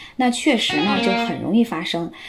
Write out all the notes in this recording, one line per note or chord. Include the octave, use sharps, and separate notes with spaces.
F#4
G#4
C#4
A#3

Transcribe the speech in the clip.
那确实呢就很容易发生